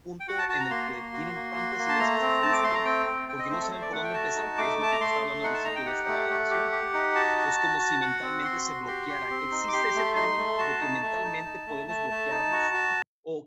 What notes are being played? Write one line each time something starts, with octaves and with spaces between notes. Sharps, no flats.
G5
F#4 F#5
A5
F#4 A5
A#5
A#3 C6
A#3
F#4
A#3
F#4
A#3
A5
A3 A#5
C4
A3 A5
D6
A3 C6
A#5
C4 G5
C4
C4 G5
D#5
A3 C5
A4
A3 C5
D5
A3 F#5
G5
F#4 A5
D#4
A3 D6
A3 A5
A#5
A3 C6
A3
D#4 F#5
A5
D#4 A#5
G5
G4 F#5
A3
A3
G4
G4
D#4
F#4 A5
F#4
F#4
F#4
F#4 F#5
C4
F#4 C6
F#4
G4 C6
G4
C4
D#4
D6
G4 C6
A3
D#4 C6
A3
F#4 A5
D#4
A3
D#4
D#4
A3
A3 A5
A3
D#4
F#4
F#4